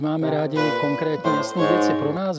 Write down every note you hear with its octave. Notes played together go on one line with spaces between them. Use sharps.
C3
A#2 B4
A2 C5
G#2 C#5